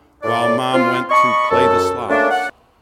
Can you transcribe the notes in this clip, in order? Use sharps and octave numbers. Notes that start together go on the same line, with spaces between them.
A2 D5
C4 F4
D#5 A5 B5 C#6
F#2 A4
A3 A#3 C#4 D4
F#5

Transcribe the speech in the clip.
while mom went to play the slots.